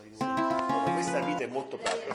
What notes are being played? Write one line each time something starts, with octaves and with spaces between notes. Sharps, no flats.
C4
E4
F4
C#4
F3
B4
F5